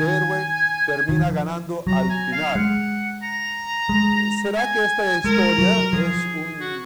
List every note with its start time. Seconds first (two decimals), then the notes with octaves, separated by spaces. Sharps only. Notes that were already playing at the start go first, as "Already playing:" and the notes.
Already playing: D#3 G#5
1.09 D#3
1.19 F3
1.87 F#3 A#5
2.10 G#5
2.32 F5
2.55 G#3 F#5
3.23 A#5
3.89 G#3
4.58 G#5
5.24 G#3 A#4
5.59 F#3
5.93 F3 G#4
6.60 F#4